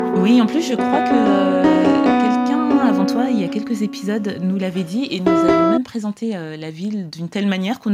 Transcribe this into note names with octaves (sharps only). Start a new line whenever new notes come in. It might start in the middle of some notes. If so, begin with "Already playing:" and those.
Already playing: F#3 A3 B3
A3
B3
B3
C#4
C#4
D#4
C#4
B3
C#4
E4
E4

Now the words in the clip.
Oui, en plus, je crois que euh, quelqu'un avant toi, il y a quelques épisodes, nous l'avait dit et nous avait même présenté euh, la ville d'une telle manière qu'on